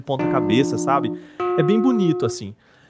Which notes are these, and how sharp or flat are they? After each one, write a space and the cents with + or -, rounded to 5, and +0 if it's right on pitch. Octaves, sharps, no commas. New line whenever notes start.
F3 -25 D4 +40 F4 +35
F4 +45 D#6 +45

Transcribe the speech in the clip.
ponta cabeça, sabe? É bem bonito assim.